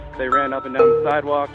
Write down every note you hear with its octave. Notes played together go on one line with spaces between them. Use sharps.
E6
A#4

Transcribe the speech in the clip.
They ran up and down the sidewalk.